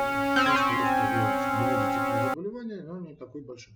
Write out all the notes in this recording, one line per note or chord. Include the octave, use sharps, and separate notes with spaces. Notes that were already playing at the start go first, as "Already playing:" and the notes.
Already playing: C#4
C4
C#4
C4